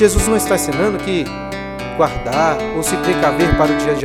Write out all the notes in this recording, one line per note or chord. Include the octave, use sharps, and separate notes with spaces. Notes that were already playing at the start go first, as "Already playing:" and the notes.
Already playing: A2 C4
G3 B3 D4
G3
C3 C4
C3
G3
G3
B2
B2
A3 C4
A3
D3 B3 D4
C4 E4
D3
D4 F#4
A3 E4 G4
A3 E4 G4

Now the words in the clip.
Jesus não está ensinando que guardar ou se precaver para o dia de